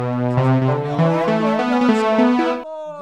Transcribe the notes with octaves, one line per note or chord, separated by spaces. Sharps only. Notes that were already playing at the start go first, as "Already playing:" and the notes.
Already playing: B2
C3
C3
D3
E3
A3
B3
B3
A3
B3
E4